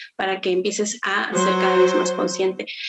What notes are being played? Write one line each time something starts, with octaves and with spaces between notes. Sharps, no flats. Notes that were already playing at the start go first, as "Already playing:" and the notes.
F#3 C5